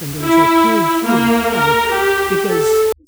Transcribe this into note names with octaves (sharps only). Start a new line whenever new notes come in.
E4
A#3
A#4
G4
A4